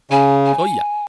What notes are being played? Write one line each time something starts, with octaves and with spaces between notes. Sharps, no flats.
C#3 G#5
G#5